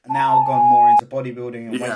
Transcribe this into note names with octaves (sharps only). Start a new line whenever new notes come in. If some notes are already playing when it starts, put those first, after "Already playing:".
A5
A#5
A5
G#5